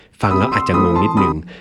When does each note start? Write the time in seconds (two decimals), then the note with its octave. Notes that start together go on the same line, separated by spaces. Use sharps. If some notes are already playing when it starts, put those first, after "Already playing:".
0.23 E6
0.30 C3 B5 D#6
0.52 C6 E6
0.73 E3 A3 C4 B5 D#6
0.95 A5 C6
1.17 C3 B5 D#6